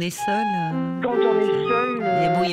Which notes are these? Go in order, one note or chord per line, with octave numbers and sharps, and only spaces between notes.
G#5
C4
G4 A4
D#6
F5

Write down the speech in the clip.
est seul. Euh, quand on est seul. Il a beau y